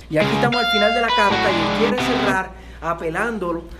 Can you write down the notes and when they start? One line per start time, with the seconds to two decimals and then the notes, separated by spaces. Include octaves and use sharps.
0.22 C#3 G#3
0.54 F5
1.10 B4
1.30 A2 F#4
1.49 G#3 D4
1.99 C3 B3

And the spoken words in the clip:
Y aquí estamos al final de la carta y él quiere cerrar apelando